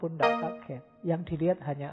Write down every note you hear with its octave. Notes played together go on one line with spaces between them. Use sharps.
A#3 D#5 D#6